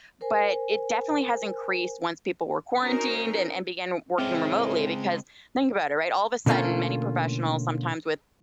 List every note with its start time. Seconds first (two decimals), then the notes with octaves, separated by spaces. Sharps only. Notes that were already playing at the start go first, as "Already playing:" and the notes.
0.21 A#4 C5 G#5
2.82 C#4 D#4 F#4 A#4 C5
4.18 A2 C#3 G#3 C4
6.46 B2 D3 A3 A#3 C#4 F4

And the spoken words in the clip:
but it definitely has increased once people were quarantined and, and began working remotely. Because think about it, right? All of a sudden, many professionals, sometimes with